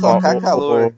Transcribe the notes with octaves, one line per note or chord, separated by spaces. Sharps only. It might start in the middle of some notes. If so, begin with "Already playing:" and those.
Already playing: F#3
F#3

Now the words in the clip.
tocar calor.